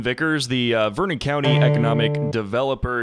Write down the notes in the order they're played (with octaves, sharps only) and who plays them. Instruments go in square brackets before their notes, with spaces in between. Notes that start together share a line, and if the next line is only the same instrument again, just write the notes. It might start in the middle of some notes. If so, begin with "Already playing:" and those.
[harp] D3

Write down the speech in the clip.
Vickers, the uh, Vernon County economic developer